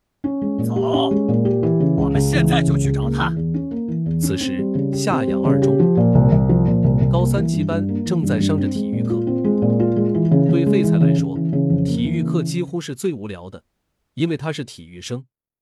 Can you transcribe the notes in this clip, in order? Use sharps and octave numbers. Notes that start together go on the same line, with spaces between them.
C#4
G#3
A#2
G4
C#4
G#3
A#2
G4
E3
C#3
C#2
C#2
E3
C#3
C#2
C#2
A#3
E3
E2
C#4
A#3
E3
E2
C#4
C4
G3
C#3
G4
C4
G3
C#3
G4
F3
A#2
C2
C2
F3
A#2
C2
C2
A#3
E3
G2
G2
A#3
E3
G2
G2
C4
G#3
A#2
F4
C4
G#3
A#2
F4
G#3
E3
C#3
C#3
G#3
E3
C#3
C#3
E3
C#3
F2
A#3
E3
C#3